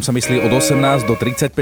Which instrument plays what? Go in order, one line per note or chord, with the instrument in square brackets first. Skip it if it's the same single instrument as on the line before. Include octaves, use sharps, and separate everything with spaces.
[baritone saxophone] D#3 [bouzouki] D#4 [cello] C#5 [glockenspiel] D7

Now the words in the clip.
sa myslí od 18 do 35